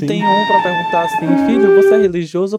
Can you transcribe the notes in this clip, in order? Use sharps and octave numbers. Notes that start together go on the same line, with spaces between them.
A#5
A5
C#4 D#4
G4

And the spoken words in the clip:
não tem um pra perguntar assim, filho, você é religioso?